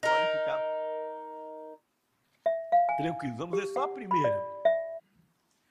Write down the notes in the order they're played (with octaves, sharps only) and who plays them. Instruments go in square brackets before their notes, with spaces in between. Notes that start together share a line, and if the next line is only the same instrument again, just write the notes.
[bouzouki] D#4 A#4
[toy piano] E5
F5
G#5
G4
F#5
B5
D5
E5